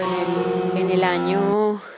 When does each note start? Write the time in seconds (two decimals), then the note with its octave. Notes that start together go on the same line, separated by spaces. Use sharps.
0.02 F3 F#3 A#5 C#6
0.36 A#4
1.01 F2